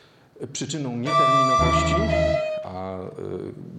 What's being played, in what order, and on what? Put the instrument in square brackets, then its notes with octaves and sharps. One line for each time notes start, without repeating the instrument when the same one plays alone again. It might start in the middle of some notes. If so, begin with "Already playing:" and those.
[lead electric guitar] E5 [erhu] D6
[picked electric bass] D#2 C#3 E3
[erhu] D#5